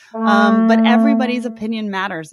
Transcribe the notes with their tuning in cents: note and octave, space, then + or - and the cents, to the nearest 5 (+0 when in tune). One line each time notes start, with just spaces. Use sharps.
A3 +35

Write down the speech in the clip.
Um, but everybody's opinion matters.